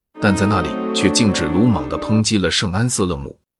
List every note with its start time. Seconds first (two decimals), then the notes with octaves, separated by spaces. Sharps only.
0.18 F#3 A3 C4 D#4
0.95 D4
1.33 D4
1.72 G3 D4 D#4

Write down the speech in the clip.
但在那里却径直鲁莽地抨击了圣安瑟勒姆。